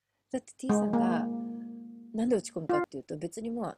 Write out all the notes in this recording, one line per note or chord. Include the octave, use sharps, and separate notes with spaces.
G#3
A#3
F4